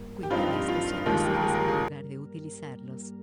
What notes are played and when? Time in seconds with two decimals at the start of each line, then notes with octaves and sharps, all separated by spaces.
0.23 G4
0.30 G2 F3 C4 D#4 F4
0.68 F4
1.06 D#2 D#3 G#3 F4
1.25 G4
1.34 A#4
1.43 G#4
1.55 A#4
1.68 G#4